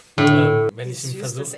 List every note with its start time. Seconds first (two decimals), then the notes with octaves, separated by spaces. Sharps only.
0.18 A2 D3